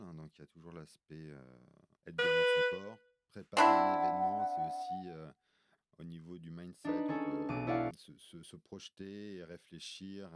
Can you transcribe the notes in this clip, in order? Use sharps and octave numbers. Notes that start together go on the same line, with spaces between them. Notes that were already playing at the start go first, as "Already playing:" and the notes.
B4
C4 D4 E4 F#5
D4 D#4 B4
C#4 G#4 A4 C#5
B1 D6 D7 D#7
E4 C#5 D5 F5 F#5